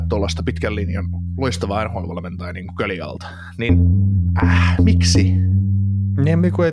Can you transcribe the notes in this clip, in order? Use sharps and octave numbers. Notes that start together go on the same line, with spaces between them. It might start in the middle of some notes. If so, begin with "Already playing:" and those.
Already playing: E2
F2
F2
G2
F2
F2
F2
F#2
G2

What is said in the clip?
tuollaista pitkän linjan loistavaa NHL-valmentajaa niin kuin Kölialta, niin äh, miksi? Niin, kun ei